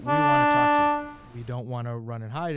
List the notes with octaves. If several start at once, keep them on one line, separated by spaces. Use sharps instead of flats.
D4